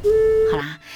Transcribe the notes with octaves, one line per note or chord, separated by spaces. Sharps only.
G#4
A4